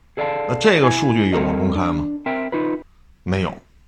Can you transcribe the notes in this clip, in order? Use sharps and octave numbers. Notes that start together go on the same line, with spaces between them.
G#4 A4 D5 D#5 F5 A5
E4 G#5
G3 C4 A4 A#4 D#5
D4
C4 A#4 E5 G5
D#4 F4 B4